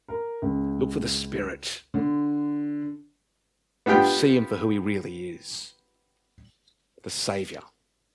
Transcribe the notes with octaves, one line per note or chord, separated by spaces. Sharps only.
A#4
C#2
D3
B3 D4 F4 G4 G5